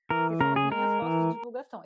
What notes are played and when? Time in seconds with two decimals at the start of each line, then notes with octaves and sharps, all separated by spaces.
0.10 E3 A#4
0.41 C#3 A#4
0.56 G#4
0.71 G#3 A#4
1.02 E3